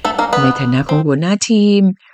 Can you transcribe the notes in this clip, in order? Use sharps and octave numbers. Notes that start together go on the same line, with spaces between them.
A3 A4
A#3 A#4
B3 B4
C4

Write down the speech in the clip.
ในฐานะของหัวหน้าทีม